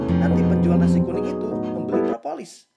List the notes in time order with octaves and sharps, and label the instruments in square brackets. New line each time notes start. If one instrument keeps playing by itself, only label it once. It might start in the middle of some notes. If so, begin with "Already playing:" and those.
Already playing: [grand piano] E2 C3 E3 A3 C#4
[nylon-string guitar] F2 F3
[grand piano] B2 G#3 B3 D#4
E2 B2 G3 C4
F#3 B3 D#4 G#4
A2 F#3 B3 D#4
G3 B3 E4 A4